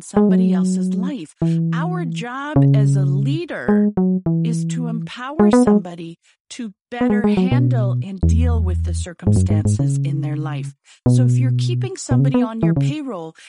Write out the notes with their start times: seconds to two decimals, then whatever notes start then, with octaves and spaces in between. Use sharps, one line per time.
0.17 G#3
0.29 F#3
1.42 E3
2.56 C#3
3.68 G#3
3.97 F#3
4.26 E3
5.39 G#3
5.53 B3
5.67 G#3
7.01 B3
7.10 G#3
7.24 G#3
7.37 F#3
7.52 B2
8.23 E2
9.27 G#2
9.36 F#2
9.50 G#2
9.65 G#2
9.79 C#3
11.06 B2
12.11 B2
12.20 C#3
12.34 B3
12.63 E3
12.76 C#3